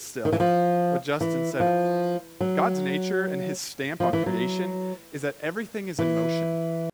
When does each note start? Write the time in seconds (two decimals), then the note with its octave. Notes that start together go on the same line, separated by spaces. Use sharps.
0.25 D#3
0.33 E3
0.40 F3
1.21 E3
1.60 F3
2.41 F#3
4.00 F3
4.13 E3
4.26 F#3
5.99 E3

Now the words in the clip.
still. What Justin said, God's nature and his stamp on creation is that everything is in motion.